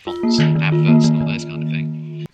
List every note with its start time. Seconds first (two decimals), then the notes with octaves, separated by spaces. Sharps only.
0.07 F4
0.23 A#3
0.38 D#3
0.55 D#3
0.72 F4
0.88 A#3
1.04 D#3
1.21 D#3